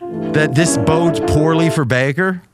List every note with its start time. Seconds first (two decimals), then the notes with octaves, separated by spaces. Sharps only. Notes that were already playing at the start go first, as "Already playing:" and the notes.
Already playing: F4
0.10 G2 E3 A3
0.58 G2 E3 A#3 E4
0.66 C#4
0.74 D4
0.90 F4
1.06 C#3 G3 D4 E4 A4
1.23 F4
1.39 G4
1.55 A4